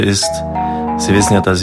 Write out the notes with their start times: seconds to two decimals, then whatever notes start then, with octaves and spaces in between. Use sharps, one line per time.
0.22 D#2 D#3 F#3 A#3 E5 G#5
0.55 F#5 A#5
0.87 G#5 B5
1.15 B5
1.20 F#5 A#5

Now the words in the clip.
ist. Sie wissen ja, dass